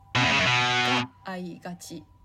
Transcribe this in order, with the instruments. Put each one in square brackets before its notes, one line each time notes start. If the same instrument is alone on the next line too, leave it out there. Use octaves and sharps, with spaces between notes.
[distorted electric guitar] B2
E2
C#3
F#2
B2